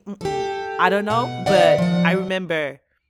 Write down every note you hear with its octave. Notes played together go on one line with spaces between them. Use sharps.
G4 A4
B2 F#5
D#3 B3 D5 E5 F#5
F3 F#5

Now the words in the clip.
Mm-mm. I don't know, but I remember